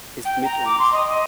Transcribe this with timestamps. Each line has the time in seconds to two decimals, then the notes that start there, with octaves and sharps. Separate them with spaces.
0.25 G5
0.45 A#5
0.65 D6
0.78 C6
0.92 D#5
1.06 D#5